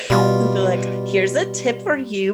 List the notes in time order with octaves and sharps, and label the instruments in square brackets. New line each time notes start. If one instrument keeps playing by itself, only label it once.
[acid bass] B2 [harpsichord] G3 F4